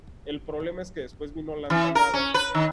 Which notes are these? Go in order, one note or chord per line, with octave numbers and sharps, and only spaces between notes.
E3
A#4
C#4
B4
D#3